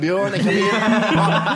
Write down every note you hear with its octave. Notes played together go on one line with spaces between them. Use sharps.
G#6
G#6
G4
C6
G#6
A#3
C6
E3
C#6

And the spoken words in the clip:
björn, en kamel. Ja,